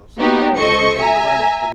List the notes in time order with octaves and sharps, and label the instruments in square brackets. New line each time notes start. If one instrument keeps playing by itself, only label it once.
[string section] A#3 B3 D#4 F#4 G4
C#2 A4 C5 D#5 C#6 C#7
E5 G#5 A#5